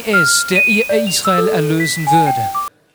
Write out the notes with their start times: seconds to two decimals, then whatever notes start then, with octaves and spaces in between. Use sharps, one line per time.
0.13 F6
0.55 D#7
0.89 D5
1.07 F7
1.25 E6
1.38 A4
1.80 B6
2.07 G#5
2.27 G5
2.55 D6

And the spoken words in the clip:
es, der Israel erlösen würde.